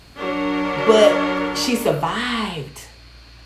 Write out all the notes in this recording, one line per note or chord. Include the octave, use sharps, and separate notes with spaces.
F#3 D4 A#4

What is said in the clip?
but she survived.